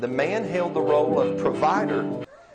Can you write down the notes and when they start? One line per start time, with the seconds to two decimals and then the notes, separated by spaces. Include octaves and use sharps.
0.08 B2 B3 D4 G4
0.42 G3 D4 A4
0.75 B2 B3 D4 G4
1.08 G2 E3 B3
1.42 G3 E4 A4
1.75 D3 G3 E4 A4
2.09 B2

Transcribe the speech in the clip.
The man held the role of provider.